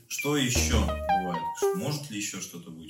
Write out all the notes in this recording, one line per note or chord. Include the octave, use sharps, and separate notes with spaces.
D7
D#2
D2
D#5
G5
A#5
G4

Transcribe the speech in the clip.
Что еще бывает? Может ли еще что-то быть?